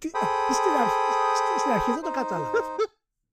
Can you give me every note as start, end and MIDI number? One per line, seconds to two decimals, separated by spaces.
0.14 1.94 68
0.14 1.94 69
0.14 1.94 72
0.14 1.94 79
0.14 1.94 83
0.14 1.94 87
2.02 2.76 63
2.02 2.76 72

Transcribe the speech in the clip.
στην, αρχή, στην αρχή δεν το κατάλαβα.